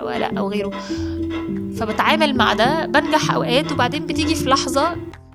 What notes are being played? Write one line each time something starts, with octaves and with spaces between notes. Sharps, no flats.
A4
G3
D5
E4
E4
G3
A4
A3
G4
F3
D4
E3
F4
F3
D4
F3
E4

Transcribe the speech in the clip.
أو قلق أو غيره. فبتعامل مع ده بنجح أوقات وبعدين بتيجي في لحظة